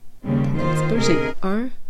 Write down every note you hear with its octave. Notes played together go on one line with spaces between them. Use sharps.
D#2 C#3 G3 C4
D#3 F4 C5
D2 C3 G#4 A#4 D#5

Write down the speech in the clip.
Attendez un petit peu, j'ai un,